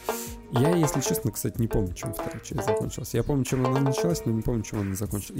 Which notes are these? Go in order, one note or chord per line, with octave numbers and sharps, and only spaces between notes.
A#3
A#3
A3
G3
F3
G3
A3
A3
E3
E3
G3
A3
C4
A#3
A3
A3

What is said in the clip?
Я, если честно, кстати, не помню, чем вторая часть закончилась. Я помню, чем она началась, но не помню, чем она закончилась.